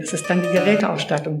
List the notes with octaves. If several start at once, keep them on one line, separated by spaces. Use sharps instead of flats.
D#5
D5
D#5
D3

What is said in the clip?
Es ist dann die Geräteausstattung.